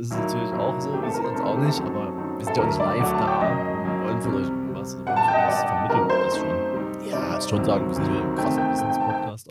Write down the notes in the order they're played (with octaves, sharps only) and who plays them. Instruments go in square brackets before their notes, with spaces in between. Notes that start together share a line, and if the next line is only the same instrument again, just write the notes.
[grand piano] A2 F#3 A#3 D#4
A2 F#3 A#3 D#4
[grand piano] C3 D#3 A3 D4 [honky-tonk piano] G4
[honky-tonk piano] A4
A#4
C5
[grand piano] C3 D#3 A3 D4 [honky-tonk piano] A#4
[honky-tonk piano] A4
G4
A4
[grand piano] F#2 F#3 C4 D#4
F#2 F#3 C4 D#4
[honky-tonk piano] A4
[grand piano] D2 D3 F#3 A3 D4 [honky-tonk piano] A#4
[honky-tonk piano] D5
[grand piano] D2 D3 F#3 A3 D4 [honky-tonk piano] F#5
[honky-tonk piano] A5
G5
[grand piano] F#2 F#3 A#3 [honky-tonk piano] D#5
[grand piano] F#2 F#3 A#3
C2 C3 G3
C2 C3 G3
[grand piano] A#2 G3 D4 [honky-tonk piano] F#5
[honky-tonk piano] A5
G5
D#5
F#5
[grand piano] A#2 G3 D4 [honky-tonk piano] D5
[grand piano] F#2 F#3 A3 C4 D#4 [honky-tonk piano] A#4
[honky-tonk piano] C5
[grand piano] F#2 F#3 A3 C4 D#4
C3 G3 C4 D#4
[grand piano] C3 G3 C4 D#4 [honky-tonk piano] D5
[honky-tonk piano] D5
[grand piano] D2 C3 D#3 F#3
D2 C3 D#3 F#3
[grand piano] C3 D#3 A3 C4 [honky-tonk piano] G5
[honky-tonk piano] G5
[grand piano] C3 D#3 A3 C4 [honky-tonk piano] G5
[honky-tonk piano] G5
A5
G5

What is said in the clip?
ist es natürlich auch so, ihr seht uns auch nicht, aber wir sind ja auch nicht live da und wollen von euch irgendwas oder wollen euch irgendwas vermitteln, also das schon. Ja, würde schon sagen, wir sind hier krasser Wissenspodcast